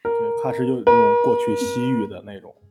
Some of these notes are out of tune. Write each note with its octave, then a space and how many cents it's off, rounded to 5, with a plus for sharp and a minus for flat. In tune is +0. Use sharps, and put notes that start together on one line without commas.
A#4 +0
A#4 +45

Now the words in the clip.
对，喀什就那种过去西域的那种。